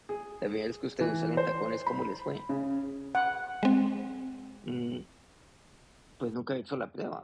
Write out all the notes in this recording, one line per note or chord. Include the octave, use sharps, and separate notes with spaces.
G#4
E3
C5
B5
C#3
F#5
G#3 C4